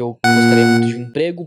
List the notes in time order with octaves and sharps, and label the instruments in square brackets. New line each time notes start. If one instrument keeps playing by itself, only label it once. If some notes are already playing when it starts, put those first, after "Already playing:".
[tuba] A#2 [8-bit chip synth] F#5